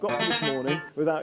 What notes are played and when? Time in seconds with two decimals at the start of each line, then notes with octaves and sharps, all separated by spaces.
0.09 A#2
0.19 A3
0.30 A#3
0.42 A3
0.67 F3